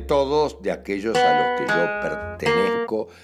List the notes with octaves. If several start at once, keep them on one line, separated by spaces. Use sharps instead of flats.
B3
G#3
A#3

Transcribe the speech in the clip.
todos, de aquellos a los que yo pertenezco